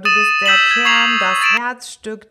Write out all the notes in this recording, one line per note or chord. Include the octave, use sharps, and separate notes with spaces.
D#6 A6 D#7 E7
E6 G6 B6 E7 F#7
G#6
C#6 G#6 C7 F7
A6 D7 E7